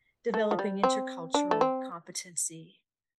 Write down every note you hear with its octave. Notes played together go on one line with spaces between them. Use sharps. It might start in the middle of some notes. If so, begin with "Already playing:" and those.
A3
F3
G3
C4
D4
A3
C4